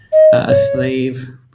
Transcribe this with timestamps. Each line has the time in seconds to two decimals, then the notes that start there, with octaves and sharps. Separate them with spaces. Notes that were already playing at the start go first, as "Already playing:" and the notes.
0.12 D#5
0.49 C#5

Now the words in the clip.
uh, a slave